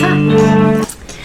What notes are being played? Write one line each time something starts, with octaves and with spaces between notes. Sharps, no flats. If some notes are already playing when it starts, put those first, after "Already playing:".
Already playing: G2 D3
G2 A3